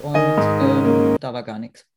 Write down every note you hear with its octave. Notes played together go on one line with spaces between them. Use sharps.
D#3 D#5 G#5
G#2
C#4
A#3